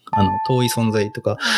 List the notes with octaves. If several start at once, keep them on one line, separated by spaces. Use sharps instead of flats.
A5